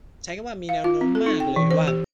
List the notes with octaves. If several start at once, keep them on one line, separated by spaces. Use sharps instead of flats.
F5
F4
C4
A4
D#4
G5
E3
C5
G4